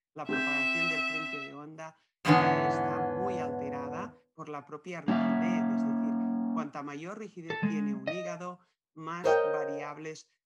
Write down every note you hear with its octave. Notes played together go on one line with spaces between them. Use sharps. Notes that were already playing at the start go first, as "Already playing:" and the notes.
C4 G#4 E5 G6
E2 G#2 D3 E3 B3 C#4
A#3 C#4 F4 E5 F5
A4
G#3
D#5
A#4 C5 C#5 D#5 F5 G5